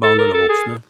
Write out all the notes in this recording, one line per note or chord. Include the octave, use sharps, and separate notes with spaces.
A4
A#4
A4
G#4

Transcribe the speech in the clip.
barn eller voksne.